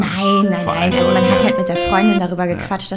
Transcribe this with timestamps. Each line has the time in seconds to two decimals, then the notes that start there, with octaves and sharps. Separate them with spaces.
0.21 D6
0.42 D5
0.92 B3 C5
1.75 F4